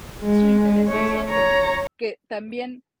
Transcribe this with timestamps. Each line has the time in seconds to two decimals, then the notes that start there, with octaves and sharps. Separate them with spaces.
0.22 G#3
0.87 A3 C#5
1.29 C#5 A#5